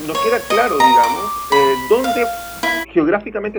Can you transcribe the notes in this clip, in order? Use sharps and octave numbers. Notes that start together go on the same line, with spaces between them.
C#5
D#5
A#5
D6
B5
F5
E4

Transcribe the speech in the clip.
nos queda claro, digamos, eh, dónde geográficamente